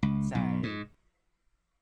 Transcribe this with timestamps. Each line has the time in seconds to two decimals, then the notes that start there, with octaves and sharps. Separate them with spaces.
0.03 C#2
0.35 B1
0.63 G#2